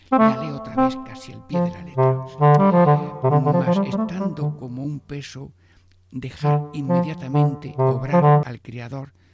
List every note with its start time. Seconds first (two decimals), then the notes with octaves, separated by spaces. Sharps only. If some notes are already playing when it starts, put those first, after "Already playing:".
0.12 C4
0.18 A3
0.77 C4
1.52 F3
1.96 C3
2.41 D3
2.58 G3
2.72 F3
2.86 D3
3.23 C3
3.30 D3
3.46 D3
3.53 F3
3.67 F3
3.75 G3
3.92 G3
3.97 A3
4.19 G3
4.41 D3
6.42 D3
6.87 F3
7.32 D3
7.77 C3
8.13 F3
8.21 D3